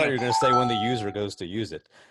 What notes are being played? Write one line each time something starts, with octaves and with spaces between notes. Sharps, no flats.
G5
A5
E6
F#5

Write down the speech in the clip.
thought you were going to say when the user goes to use it,